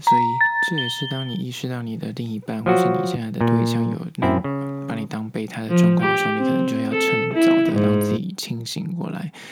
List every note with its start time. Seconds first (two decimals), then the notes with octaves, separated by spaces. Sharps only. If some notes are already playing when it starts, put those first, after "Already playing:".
0.07 A#5
0.41 A6
0.78 G7
2.66 F3 F#3 F#4
3.41 A#2
4.22 F#2 C4 E4
4.44 C#3
5.69 F3
6.02 G4
6.37 C4
6.91 A4
7.34 E4
7.73 G#2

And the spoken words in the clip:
所以这也是当你意识到你的另一半，或是你现在的对象有那种把你当备胎的状况的时候，你可能就要趁早的让自己清醒过来，